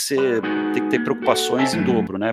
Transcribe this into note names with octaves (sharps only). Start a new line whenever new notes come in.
G3 B4
G#3 B3 D#4 F#4 G#4
A#3
F#4 A4 F#5
C5 C#5 D#5 E5 G#5 A5
C#2 G2 F#3 A3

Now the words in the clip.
ser tem que ter preocupações em dobro, né?